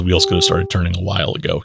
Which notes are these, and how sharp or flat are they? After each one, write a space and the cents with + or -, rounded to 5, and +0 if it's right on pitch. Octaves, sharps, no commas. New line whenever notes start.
G4 -5